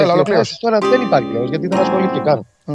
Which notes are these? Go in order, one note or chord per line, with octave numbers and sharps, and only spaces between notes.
C#2 G4 D5 C6 D#6
A2 F#3 G3 C4 G#5 A#5